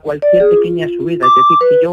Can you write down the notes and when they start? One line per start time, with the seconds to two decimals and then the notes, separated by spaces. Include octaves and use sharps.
0.22 D5
0.40 G#4
0.57 F4
1.23 D6
1.61 B4